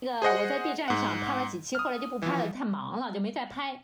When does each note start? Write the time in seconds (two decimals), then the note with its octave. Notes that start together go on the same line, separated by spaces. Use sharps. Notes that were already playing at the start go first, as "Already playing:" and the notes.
0.22 G#4 C5 D#5 F#5
0.88 G#2 F#5
1.75 D#6 F6
2.22 E3 F3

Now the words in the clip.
那个我在 B 站上拍了几期，后来就不拍了，太忙了就没再拍。